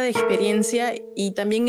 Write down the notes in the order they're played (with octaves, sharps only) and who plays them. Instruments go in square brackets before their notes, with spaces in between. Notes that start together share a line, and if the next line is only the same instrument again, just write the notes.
[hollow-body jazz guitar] A3 A#4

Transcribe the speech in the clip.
de experiencia y también